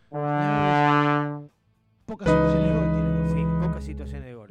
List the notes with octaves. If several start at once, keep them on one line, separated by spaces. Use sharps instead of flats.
D3
C#2 E3 D#4 B4